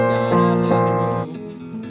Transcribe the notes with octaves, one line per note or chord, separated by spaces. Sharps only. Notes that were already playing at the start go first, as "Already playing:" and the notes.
Already playing: A#2 C5
F3 A#3
A#2 C5